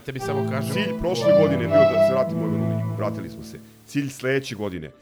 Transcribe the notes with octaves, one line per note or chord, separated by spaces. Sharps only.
A2 E3 G4
B4
G2 E3 D5
E5
A2 E3